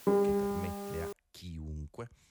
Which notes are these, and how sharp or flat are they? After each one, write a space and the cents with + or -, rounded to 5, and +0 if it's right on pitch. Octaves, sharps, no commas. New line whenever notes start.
G3 +40